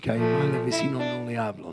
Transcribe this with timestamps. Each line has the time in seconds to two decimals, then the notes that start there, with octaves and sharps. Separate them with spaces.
0.14 A#2 F3 A3
0.71 E4 E5
1.00 D4 D5